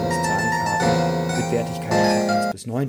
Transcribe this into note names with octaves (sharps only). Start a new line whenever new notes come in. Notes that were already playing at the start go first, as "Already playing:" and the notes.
Already playing: E2 C#3 F3 A#3
A#5
A5
A5
A#5
A5
E2 C#3 F3 A#3 F#5
F#5
G5
A#2 F3 G#3 A5
G#5
G5
F5